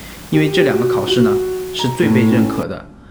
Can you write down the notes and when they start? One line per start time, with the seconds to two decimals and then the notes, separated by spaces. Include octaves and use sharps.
0.34 G4
0.70 F#4
1.08 F#4
1.79 A#5
2.02 A2
2.32 C#4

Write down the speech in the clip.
因为这两个考试呢是最被认可的。